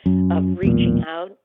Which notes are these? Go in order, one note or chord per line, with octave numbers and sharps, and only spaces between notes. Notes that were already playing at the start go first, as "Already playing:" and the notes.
F#2
E1 B1 A#2